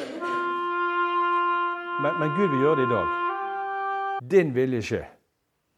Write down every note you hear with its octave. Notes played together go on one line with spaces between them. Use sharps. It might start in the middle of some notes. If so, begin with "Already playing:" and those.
F4
F4
G4